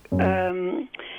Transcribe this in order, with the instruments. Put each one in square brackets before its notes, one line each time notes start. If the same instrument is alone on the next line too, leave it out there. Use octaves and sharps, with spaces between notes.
[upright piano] F#2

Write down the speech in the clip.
Ehm um,